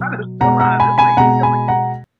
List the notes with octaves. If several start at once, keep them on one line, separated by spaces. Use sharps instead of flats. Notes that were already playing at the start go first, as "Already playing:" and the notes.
Already playing: B2 F#3
B2 G#3 F#5 A#5
F#5 A#5
G#5 B5
G#5 B5
B2 G#3 F#5 A#5
G#5 B5
F#5 A#5